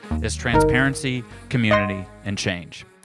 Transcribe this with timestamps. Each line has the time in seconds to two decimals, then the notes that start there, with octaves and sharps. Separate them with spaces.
0.11 D#2
0.53 G1 D#4 A#4
1.71 D#5 F#5 C6 A#6